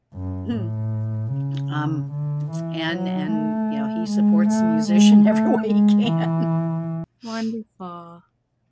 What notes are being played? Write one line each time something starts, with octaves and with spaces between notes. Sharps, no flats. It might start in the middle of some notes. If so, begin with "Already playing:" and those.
F#2
A2
C#3
D3
E3
F#3
A3
G#3
A3
G#3
A3
G#3
E3